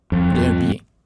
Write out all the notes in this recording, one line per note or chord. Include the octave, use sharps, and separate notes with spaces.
F2
F2